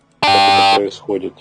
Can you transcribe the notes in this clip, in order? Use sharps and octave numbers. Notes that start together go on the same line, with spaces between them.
D4 G4